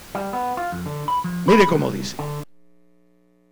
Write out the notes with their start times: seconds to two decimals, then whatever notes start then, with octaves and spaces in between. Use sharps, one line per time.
0.15 G3
0.33 B3
0.57 F4
0.72 F2
0.86 D3
1.08 B5
1.24 F3
1.48 B5
1.70 C2
2.19 D3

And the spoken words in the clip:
Mire cómo dice.